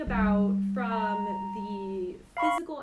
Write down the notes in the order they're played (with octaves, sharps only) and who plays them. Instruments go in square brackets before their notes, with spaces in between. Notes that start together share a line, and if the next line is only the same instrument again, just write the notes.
[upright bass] G3
[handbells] A#5
F5 B5 C#6